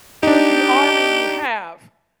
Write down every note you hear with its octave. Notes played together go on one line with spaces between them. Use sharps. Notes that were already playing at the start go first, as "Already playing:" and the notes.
D4 D#4 G4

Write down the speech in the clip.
with the army you have,